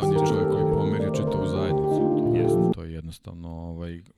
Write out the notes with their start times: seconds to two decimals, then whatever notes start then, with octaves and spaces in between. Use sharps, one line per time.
0.02 D#3 G4
0.16 A#4
0.29 A3 C4 A4
0.44 G4
0.58 D#3 A4
0.72 A#4
0.85 A3 C4 A#4
1.00 D5
1.14 D3 C5
1.27 A#4
1.41 A3 D4
1.56 G4
1.69 D3 G4
1.84 G4
1.91 D#4
1.97 A3 D4 F4
2.12 D#4
2.25 A#2 F4
2.39 A4
2.45 G4
2.53 F3 A#3